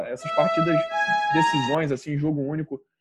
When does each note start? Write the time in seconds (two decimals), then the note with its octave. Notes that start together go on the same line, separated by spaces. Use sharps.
0.22 E5
0.92 G#5
1.33 A#5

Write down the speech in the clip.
Essas partidas, decisões assim, jogo único,